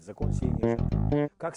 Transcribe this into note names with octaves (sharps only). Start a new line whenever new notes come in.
G1
D1
A#2
E1
G#1
D3